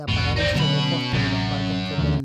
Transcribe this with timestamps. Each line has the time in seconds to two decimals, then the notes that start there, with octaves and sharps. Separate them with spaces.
0.08 A#1 E2 G#2 B2
0.37 C4 D#4 D5
0.56 B2 D3 F#3 C#4 B5
1.13 A1 F#2 C3
1.98 D#2 D3 E3 A3